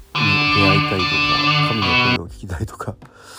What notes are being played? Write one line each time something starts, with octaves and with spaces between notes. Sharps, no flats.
D3
D3
B2